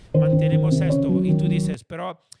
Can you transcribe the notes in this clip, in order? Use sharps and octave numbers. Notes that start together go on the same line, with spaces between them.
D#3 C5
D#3
D#3
C3
C#3 C#5
F#3
D#3
F#3